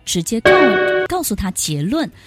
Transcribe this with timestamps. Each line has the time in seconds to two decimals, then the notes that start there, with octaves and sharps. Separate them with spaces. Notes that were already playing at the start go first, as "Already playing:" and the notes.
0.45 F#4 D5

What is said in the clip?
直接告。告诉他结论，